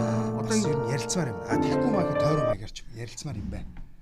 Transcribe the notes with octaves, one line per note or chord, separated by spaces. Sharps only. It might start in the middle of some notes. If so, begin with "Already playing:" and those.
Already playing: A#1 A#2 A3 D5
A#4
F1 F2 D3 F3 A4
C5
D5
D5
D#5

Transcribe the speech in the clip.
Одоо ер нь ярилцмаар юм. А тийхгүй маа гэхэд тойроо маягаарч ярилцмаар юм байна